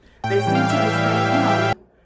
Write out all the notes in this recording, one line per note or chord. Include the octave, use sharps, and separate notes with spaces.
A2 G5
G5
E3 G3
F5
A2 E5
E3 G3
A2 F5
F5
E3 G3
G5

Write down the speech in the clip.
They seem to respect him.